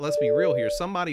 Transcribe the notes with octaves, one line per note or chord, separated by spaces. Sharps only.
D5
A4
D5
B4
D5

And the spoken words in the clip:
let's be real here. Somebody